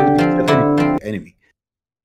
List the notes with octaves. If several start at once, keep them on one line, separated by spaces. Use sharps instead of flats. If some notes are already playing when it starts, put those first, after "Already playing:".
Already playing: D3 G4
F3 C4
D3 E4
F3 C4